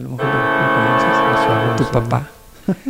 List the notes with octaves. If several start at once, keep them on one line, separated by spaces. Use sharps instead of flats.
A2 C#3 A3 A#3 A4 C5